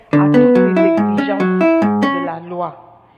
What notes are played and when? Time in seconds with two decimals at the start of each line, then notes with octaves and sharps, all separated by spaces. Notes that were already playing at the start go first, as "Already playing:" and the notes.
0.13 D3
0.34 B3
0.55 F#3
0.76 E4
0.97 G#2
1.18 C#4
1.40 F#3
1.61 E4
1.82 G#2
2.03 C#4